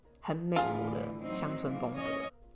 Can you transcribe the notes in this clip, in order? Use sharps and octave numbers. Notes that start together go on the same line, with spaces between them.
A2 D3 E3 F4 G#4
F#3 C4 D#4
E3 A#3
C#4 C#5 D#5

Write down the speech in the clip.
很美国的乡村风格。